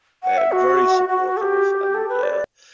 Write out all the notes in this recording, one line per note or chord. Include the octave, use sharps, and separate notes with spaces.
F#5
E5
F#4
F#4
A4
G4
A4
B4
D5